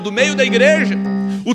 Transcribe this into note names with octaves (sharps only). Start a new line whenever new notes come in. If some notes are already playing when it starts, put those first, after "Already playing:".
Already playing: G#4
C2
C2
C2
C2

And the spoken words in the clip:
do meio da igreja o